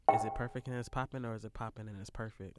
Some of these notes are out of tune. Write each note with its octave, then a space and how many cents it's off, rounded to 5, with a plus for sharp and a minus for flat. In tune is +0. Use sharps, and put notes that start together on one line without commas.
G5 +0